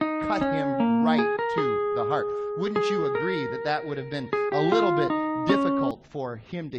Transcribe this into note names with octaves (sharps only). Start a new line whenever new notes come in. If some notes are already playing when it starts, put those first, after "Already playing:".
D#4
C#4
A#3
G#4
A#4
G#4
G#4
A#4
G#4
G4
F4
D#4
C#4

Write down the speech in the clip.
cut him right to the heart. Wouldn't you agree that that would have been a little bit difficult for him to